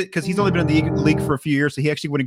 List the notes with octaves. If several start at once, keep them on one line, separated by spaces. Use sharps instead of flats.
G3
F1
D#3
D#2
G3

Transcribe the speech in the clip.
because he's only been in the league for a few years, so he actually wouldn't